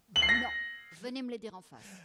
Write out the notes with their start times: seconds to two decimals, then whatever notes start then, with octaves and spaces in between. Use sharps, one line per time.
0.16 F#7
0.22 C7
0.29 A#6